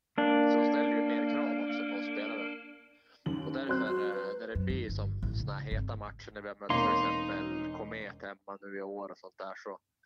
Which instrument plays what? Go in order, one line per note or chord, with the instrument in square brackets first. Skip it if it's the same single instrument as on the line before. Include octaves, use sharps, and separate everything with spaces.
[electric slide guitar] A#3 D4
[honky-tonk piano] D#2 F#7 [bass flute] C#4
[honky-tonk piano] F#3 C5 F#6 [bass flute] C4
[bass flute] F#4
B4
[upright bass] F#2
D#3
G1
A1
C#3
G#1
[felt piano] E1 C4 C#4 [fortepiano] A#3 [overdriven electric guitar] D#4 [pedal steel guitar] C6